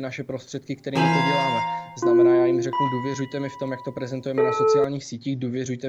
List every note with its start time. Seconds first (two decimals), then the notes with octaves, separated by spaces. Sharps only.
0.95 E3 C5 F5 G#5 A#5 B5
2.02 F4
2.73 B5
4.38 A4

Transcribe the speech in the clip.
naše prostředky, kterými to děláme. Znamená, já jim řeknu, důvěřujte mi v tom, jak to prezentujeme na sociálních sítích, důvěřujte